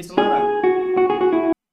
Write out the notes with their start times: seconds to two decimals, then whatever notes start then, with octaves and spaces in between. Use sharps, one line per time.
0.18 G#4
0.64 F#4
0.97 F#4
1.10 G#4
1.21 F#4
1.33 E4